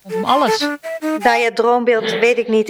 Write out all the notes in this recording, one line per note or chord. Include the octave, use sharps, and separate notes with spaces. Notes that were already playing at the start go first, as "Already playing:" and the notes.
A4
C6
A4
D4
E5
D#4
G#5